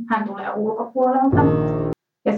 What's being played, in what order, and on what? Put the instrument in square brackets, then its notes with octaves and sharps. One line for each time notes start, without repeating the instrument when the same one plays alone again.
[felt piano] A#1 [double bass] D#3